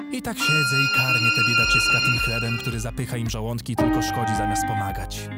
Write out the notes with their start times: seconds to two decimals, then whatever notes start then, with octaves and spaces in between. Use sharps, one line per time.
0.40 F6 D#7
3.79 D#4 G5